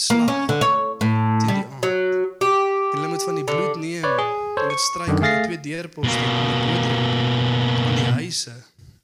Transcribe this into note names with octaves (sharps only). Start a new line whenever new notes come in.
A#3
C#4
D3
C#5
A2
G3
F#3
G4
D3
B4 C#5 D5
G#4
A4 C5 C#5
C#6
F#2 D3 D#3
A3 G#4 F5 A6 A#6 C7
B2 A#3